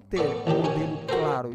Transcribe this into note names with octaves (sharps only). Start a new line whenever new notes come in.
B3 A4 D5 C#6
A1 D#2 D4 G4
C#4 C#5 G#5
F#4 A4 A#4 C5